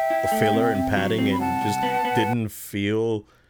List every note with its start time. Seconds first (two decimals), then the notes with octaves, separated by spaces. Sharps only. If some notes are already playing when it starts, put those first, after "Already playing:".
Already playing: E5 G5
0.10 E4
0.32 A3
0.53 C3
0.75 C3
0.97 F#3
1.18 C4
1.32 B5
1.39 C2 F#5 A5
1.61 C2
1.83 B3
2.05 B3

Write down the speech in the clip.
filler and padding and just didn't feel